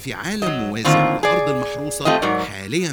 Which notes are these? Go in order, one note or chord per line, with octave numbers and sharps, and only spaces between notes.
F#3 D#5
A2 D3 D#3 A#3 C4 F4
G#4 D5
A3 C4 F4 G4 D#5
G#2 F#3 F#4 A#4 D5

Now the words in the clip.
في عالم موازي على أرض المحروسة حاليا